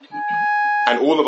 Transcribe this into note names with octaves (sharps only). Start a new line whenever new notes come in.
G#5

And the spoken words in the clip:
And all of